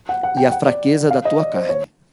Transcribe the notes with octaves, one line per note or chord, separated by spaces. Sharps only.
F#5
F#5
G5
F#5
D5
F5
D#5
D5
C5
C#5